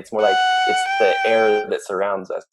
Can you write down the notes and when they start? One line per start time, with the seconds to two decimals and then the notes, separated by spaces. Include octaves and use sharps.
0.22 F#5
0.88 G5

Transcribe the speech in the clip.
It's more like it's the air that surrounds us.